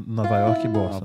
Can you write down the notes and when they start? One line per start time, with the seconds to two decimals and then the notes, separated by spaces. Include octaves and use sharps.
0.24 F4
0.47 E4
0.74 G#4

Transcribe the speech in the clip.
Nova York e Boston.